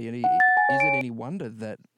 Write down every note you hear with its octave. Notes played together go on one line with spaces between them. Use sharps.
F#5
A6
G#5
C#5
D7